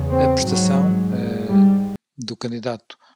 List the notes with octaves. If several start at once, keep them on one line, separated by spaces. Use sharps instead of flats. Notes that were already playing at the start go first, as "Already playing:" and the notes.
Already playing: E2 C#3
C4
G#2 F#3
G3